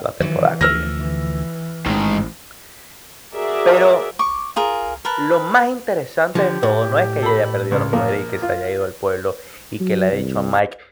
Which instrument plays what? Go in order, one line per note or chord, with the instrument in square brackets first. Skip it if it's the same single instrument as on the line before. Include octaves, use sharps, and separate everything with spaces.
[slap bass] D#3 F#3 [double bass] E3
[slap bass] D2 D3 F3 [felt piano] E6 F6 A#6
[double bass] E3
[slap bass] A1 [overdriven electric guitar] G#2 D#3
[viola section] F#4 G#4 A#4 D5 E5
[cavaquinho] C#6 D6
F4 G#4 A#4
A#4 B4 A5
[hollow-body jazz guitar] D3 F3 [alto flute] G4
[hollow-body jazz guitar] A2
[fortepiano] A4 B5
[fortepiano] C#2 [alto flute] A#4
[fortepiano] A#2 F3 A#3
F4
[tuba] F#3
C2